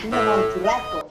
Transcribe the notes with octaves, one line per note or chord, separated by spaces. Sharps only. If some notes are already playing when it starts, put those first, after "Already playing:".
A2
D#5